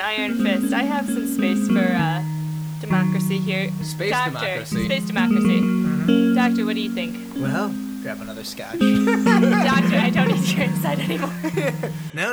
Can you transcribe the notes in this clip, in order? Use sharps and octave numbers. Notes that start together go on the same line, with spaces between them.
C4
A#3
G#3 C4
A#3 C#4
A#3 C#4
G#3 C4
F#3 A#3
D#3
D#3 F#3
D#3
F3 G#3
A#3
G#3
F#3 A#3
F#3 A#3
A#3 C#4
C#4
G#3 C4
G#3 C4
F#3 A#3
F3 G#3
D#3 F#3
D#3
F3
D#3